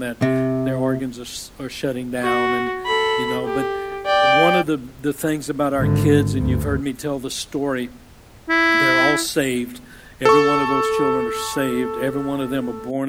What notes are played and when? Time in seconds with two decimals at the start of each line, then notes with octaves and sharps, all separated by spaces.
0.22 C3
2.22 F#4
2.86 A4 B5
3.45 G4
4.06 D5 G5
5.76 G#1 D3
6.35 D2 G2
8.49 E4
10.25 A4 C#6